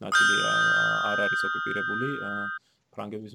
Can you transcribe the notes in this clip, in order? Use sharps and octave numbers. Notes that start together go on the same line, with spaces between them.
D#6 F6 G6